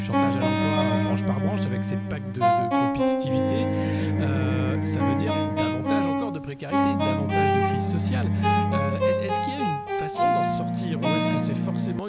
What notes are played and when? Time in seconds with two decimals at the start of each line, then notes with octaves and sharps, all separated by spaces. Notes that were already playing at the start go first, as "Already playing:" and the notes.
Already playing: G#2 G3
0.11 C#4
0.40 D#4
2.40 F4
2.70 C#4
2.98 C4
3.26 G2 D#3 G#3 C4
4.99 C#4
5.27 D#4
5.56 D#4
5.85 C#4
6.71 G2 F3 G#3 C#4
6.99 D#4
7.28 G4
8.42 G#4
8.71 C#5
8.99 C5
9.28 G#4
9.57 G#4
9.86 G4
10.14 A#2 F3 G#3 F4
11.01 D#4